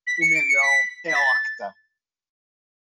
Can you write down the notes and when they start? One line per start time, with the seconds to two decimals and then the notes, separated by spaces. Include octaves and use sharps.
0.07 B6
0.21 C#7
0.34 D7
0.48 C#7
0.62 B6
1.08 B6
1.15 A6